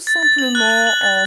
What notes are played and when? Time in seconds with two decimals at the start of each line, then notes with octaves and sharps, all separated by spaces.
0.07 A6
0.23 A6
0.38 F#7
0.55 F#6
0.70 F#7
0.87 F#7
1.02 A6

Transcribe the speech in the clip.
simplement en